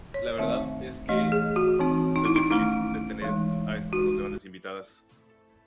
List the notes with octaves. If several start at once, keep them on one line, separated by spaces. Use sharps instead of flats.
C#5
D#3 A3 C4 D#4 E5
E3 A3 D#4 D#5
G#4
F#4
E3 C4 D#4
D#4
E4
D#4
D#3 A3 C#4 E4
E3 G#3 D#4
G#3 D#4 F#4